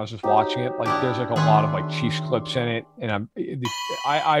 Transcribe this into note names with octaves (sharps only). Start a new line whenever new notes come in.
F#3 D#4 G4
B3 D4 E4 G4 D5
D#3 B3 G#4 E5 C6
B5 C#6 F#7 G7